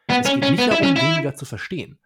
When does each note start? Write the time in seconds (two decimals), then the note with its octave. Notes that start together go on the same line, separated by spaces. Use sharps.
0.10 B3
0.26 C#4
0.42 C#4
0.58 B3
0.71 E4
0.83 C#4
0.96 E4